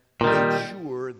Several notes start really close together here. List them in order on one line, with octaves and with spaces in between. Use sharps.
A#2 D#3 G3